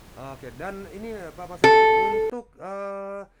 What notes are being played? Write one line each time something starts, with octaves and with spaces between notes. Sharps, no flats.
A4